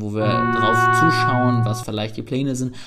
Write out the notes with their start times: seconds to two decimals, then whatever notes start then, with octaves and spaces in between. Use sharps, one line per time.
0.22 A#2 F#4